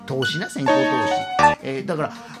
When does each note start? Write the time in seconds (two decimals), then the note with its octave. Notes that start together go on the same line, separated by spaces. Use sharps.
0.22 F#6
0.66 D#4 C#5 A5
1.11 F#5
1.39 D#2 D5 A5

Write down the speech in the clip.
投資な先行投資、えーだから、